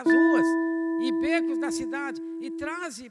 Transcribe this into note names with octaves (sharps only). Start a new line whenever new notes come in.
E4 A6